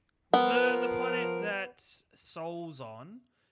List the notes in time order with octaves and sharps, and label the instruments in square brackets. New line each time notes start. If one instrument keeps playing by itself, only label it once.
[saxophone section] F3 A#4 [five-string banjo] B3